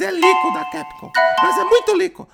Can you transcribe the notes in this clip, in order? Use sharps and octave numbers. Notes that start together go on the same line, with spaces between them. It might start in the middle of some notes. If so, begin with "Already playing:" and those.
F#5 A5 C6 C7 E7 F7
E5 F#5 B5 F#6 A#6
A5 C6